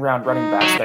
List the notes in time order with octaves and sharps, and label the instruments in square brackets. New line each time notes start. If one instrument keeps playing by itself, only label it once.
[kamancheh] D#4
[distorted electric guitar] F#3